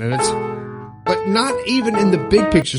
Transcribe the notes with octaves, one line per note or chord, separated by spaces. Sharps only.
G#5
B2 G#3 A4 A5
A4 A5
B4 B5
G#5
G#2 E3 G#3 A4 A5
D#4 D#5